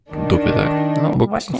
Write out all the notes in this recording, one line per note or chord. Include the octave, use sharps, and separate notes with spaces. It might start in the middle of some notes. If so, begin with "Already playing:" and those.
D#3 D4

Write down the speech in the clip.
dupie, tak? No Bo właśnie.